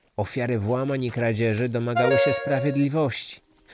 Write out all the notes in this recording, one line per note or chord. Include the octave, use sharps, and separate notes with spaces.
F5
A#4
C#5